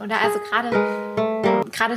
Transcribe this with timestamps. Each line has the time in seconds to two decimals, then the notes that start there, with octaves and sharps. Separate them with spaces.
0.24 G#4
0.72 G#3 A#4 B4
1.17 A3
1.43 G3 A#3 C4